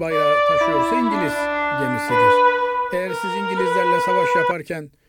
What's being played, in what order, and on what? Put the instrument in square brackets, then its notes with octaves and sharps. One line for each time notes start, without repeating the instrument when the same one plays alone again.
[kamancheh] D5
E4
D4
B4
A#4
B4
B4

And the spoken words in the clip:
bayrağı taşıyorsa İngiliz gemisidir. Eğer siz İngilizlerle savaş yaparken